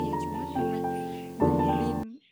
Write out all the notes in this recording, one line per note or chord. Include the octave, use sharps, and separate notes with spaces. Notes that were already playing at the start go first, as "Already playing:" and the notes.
Already playing: E2 D3 F3 A3 A5
A#5
A5
C3 F3 A3 G5
G5
E2 D3 F3 A#3 A5
A5
G5